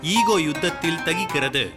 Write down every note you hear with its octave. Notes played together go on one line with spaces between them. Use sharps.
A#5
C#5
D#4
C#4
D#3
C4
A4
E3